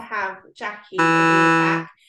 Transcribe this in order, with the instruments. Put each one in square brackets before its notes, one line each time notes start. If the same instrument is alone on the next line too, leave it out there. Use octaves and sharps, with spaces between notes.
[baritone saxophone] E3